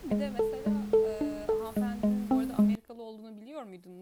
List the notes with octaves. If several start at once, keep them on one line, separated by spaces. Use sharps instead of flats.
G#3
A4
G#3
A4
D4
A4
G#3
G#3
C4
G#3